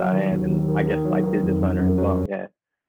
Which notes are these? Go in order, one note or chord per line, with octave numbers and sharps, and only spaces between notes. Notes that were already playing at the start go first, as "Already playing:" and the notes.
Already playing: F#3
D#3
D#2
D#2
D#3
D#3
F#3
D#3
F2
F#2
F#2
F#3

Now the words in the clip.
I am, and I guess like business owner as well. Yeah,